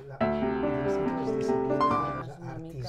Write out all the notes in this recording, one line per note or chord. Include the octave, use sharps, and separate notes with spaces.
D2 E5
C3
D4
G3
C3
A3
C3
D4
C6
C2 D6